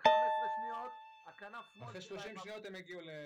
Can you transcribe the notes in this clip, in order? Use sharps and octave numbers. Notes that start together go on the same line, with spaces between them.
D#5 A5